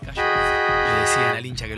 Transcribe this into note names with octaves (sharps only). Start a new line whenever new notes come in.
F#4 G#4 D#5 G5 B5